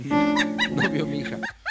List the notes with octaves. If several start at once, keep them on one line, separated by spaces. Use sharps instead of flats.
A2 F3 C#4 D4
A2 F3 C#4